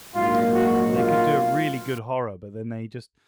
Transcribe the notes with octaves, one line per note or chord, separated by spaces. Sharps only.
A#1 G#2 F#3 A#3 D#4 F4
F#4
F4